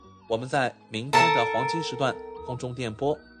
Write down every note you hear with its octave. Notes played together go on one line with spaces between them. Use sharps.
A4 A#4 A5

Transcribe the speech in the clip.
我们在明天的黄金时段空中电波